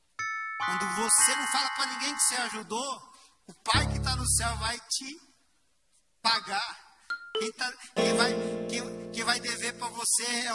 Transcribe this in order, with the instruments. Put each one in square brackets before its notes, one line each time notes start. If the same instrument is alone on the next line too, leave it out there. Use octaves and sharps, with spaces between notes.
[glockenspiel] E6 A6 C#7
G#5 C6 C#6 D#6 F#6 B6
A5 C#6 G6 A#6 C7 F#7
[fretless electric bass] C#2 G#2
[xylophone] D#6
F6
A4
[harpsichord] A#1 A#2 G#3 A3 C4 C#6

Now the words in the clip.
Quando você não fala para ninguém que você ajudou, o Pai que está no céu vai te pagar. Quem, tá, quem, vai, quem, quem vai dever para você é